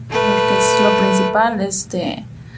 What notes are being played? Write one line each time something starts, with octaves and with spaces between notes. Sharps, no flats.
A3 B4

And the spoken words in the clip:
porque es lo principal. Este,